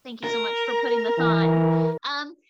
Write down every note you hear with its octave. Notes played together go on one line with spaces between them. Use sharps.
A#4
E3